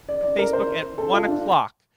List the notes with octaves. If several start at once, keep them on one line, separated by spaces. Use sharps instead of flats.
D5
D5
A#4
C5
A4
F4
D4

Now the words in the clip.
on Facebook at one o'clock